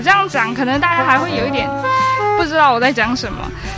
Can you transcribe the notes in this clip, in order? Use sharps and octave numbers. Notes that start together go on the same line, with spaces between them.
C4
G2
C#4
C5
G#4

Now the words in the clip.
这样讲，可能大家还会有一点不知道我在讲什么。